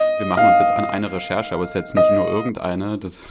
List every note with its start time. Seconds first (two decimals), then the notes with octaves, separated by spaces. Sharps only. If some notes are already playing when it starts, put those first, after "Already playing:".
Already playing: D#5
0.37 F5
1.97 D#5